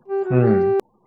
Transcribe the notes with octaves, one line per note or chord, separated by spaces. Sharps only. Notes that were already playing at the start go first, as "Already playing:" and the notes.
G4
F#4
G4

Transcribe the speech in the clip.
うん。